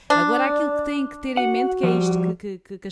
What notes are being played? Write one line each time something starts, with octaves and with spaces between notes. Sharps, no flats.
D4 D5
F#4 F#5
F3 G3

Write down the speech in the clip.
Agora, aquilo que têm que ter em mente, que é isto que, que, que a